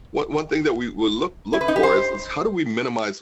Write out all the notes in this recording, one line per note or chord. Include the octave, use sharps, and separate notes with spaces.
E4
B4
D#4
G4
C5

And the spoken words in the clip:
one, one thing that we will look look for is, is how do we minimize